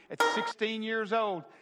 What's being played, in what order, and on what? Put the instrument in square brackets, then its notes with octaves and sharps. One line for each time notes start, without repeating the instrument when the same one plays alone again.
[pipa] A#4